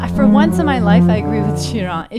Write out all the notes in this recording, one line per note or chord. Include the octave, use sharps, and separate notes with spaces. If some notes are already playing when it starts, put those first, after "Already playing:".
Already playing: F2
G#3
F#3
F2 F3
D3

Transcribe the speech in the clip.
For once in my life, I agree with Shiran.